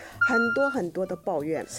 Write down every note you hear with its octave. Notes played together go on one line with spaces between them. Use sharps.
F6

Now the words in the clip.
很多很多的抱怨。